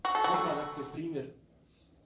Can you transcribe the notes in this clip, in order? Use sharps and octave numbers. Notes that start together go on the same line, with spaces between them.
F#4
A4
F#4
A3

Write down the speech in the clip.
Odmah, dakle, primjer